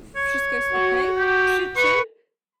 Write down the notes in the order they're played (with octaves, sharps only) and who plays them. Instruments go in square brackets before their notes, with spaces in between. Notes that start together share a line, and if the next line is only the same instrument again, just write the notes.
[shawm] C#5
[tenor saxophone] F#4
[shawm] G4
[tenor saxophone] B4 [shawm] C#6